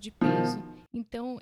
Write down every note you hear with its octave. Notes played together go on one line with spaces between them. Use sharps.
B2 D#3 F3